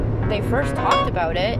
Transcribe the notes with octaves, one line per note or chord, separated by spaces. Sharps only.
F#2
C#3
B3 C4 D#4
C#5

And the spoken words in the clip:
they first talked about it.